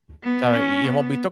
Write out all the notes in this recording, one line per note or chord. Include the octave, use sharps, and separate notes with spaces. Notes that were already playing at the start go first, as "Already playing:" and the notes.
B3
C#4
B3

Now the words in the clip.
¿sabes? Y hemos visto